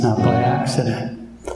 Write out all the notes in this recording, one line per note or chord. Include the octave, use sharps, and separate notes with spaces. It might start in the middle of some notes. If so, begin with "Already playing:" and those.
F#2 F#4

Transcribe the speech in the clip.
not by accident.